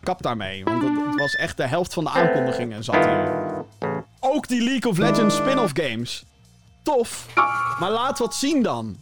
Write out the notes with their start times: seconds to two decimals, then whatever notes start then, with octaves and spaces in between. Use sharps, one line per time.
0.67 E4
0.81 D4
1.18 A6
2.16 A3 B3 C4
2.93 G2 D3 D#3 B3 E4 F4
3.82 A1 C#3
5.01 D#3 G#3 D4 E4
7.37 G#5 C#6 D6 E6 F6 D7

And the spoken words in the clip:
Kap daarmee. Want het, het, was echt de helft van de aankondigingen zat hier. Ook die League of Legends spin-off games. Tof. Maar laat wat zien dan.